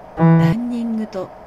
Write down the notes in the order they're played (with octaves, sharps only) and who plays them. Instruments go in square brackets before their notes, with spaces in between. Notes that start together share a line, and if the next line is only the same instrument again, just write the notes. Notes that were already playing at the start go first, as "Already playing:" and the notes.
[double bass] E3